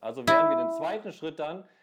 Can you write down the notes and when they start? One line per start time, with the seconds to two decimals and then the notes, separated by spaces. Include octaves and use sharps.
0.27 E4